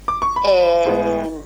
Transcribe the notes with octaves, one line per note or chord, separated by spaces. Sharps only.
D6
C#6
B5
A2 G#3 B3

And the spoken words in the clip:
eh,